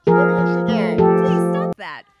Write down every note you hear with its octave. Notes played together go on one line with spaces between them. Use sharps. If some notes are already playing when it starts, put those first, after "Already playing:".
F3 G#4 A#4
F3
A3
F3 G4 A4
F3